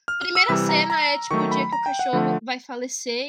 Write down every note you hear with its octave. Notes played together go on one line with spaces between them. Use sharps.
F6
F6
E6
C3 E3 G3 E6
A#5
A#5
D#3 F#3 A3 C#6
B5
A#5
G5
F#5
D3 F3 A3